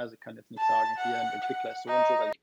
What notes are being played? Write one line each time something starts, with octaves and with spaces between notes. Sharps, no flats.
A5
F#5
F#5
D#4